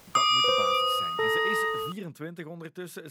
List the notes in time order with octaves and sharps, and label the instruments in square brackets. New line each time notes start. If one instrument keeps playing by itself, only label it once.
[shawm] D6 [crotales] D#6
[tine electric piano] B4 C5
[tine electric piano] A4 [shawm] A#5